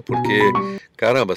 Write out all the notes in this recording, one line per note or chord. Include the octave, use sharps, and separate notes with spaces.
B2 G#5
B2 A#5
G3 B5
G3 C#6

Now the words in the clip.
Porque caramba,